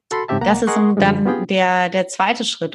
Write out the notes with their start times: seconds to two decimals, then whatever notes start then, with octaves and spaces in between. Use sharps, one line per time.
0.11 F#4 A4 B5 C6
0.28 G#2 C#3 C4 G4 E5 A5
0.41 C2 A#3 F#5 A#5
0.67 G#4 A#4 D#5 F#5 C6 C#6
0.97 F#2 D3 F3 G3 G#3
1.25 B3 F4 G4 G#4 G5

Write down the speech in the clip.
das ist dann der, der zweite Schritt.